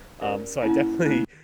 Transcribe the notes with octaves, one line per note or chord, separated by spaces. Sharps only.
C#4 G4 A#4 D5
A#3 C#4 E4
A3 C#4 E4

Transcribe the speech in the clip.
Um, so I definitely,